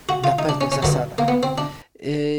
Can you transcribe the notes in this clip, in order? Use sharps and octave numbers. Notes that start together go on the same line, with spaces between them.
F#4
F4
D#4
D4
C#4
C#4
G2 D#3 F#3
A#3
B3
C4
D4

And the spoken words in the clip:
na pewnych zasadach. E,